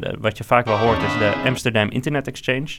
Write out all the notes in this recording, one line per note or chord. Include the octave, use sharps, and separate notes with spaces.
G4 A#4 D5 E5 G5 C#6
D#2 C4 C#4 D#4 C#5 A5
D3 B3 D#5 F5 B5 E6
B3 C4 D#4 E4 G#4
E3 C#4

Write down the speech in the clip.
Wat je vaak wel hoort is de Amsterdam Internet Exchange.